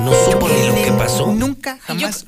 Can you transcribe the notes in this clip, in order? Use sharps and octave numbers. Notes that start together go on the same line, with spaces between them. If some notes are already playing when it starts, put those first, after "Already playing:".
Already playing: B3
B2 A#4 C5
G3
B2 A#4 C5
B3
B2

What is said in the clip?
No supo ni lo que pasó. Nunca, jamás.